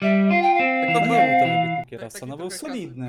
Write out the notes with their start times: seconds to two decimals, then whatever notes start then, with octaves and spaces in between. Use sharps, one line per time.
0.02 G3 E5
0.30 F4 F5
0.42 G5
0.54 F5
0.59 C4
0.88 E3
1.17 C4
1.45 E3